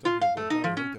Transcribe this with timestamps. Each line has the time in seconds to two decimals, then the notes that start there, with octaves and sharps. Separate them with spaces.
0.05 F4
0.21 F5
0.37 A3
0.50 D#4
0.64 F3
0.77 C#4